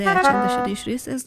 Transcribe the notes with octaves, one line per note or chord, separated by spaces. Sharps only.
G4
F#4
C#4
B3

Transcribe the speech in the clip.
elcsendesedés rész, ez,